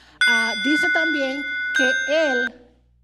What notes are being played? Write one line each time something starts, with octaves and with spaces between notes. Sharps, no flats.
F#6 C7
G6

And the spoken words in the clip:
ah, dice también que él